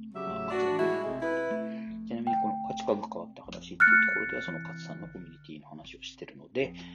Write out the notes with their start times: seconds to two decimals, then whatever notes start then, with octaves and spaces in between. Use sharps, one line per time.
0.15 C#3 F#3 G4 E5
0.50 D4 F#4
0.78 G#3 E4 F#4
1.04 C3 G#3 A3
1.21 E4 B4
2.27 G5
3.80 F6 F#6 A6 C#7